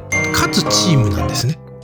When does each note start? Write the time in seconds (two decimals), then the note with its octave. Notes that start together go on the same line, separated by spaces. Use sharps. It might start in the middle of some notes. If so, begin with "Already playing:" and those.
0.12 B1 D#3 D5 C7
0.39 C#3
0.66 G#2 C#6 D6
1.17 B2 D#3 C4 F5 C6